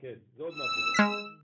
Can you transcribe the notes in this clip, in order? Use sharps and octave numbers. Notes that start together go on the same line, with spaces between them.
E6
G#3 F6 B6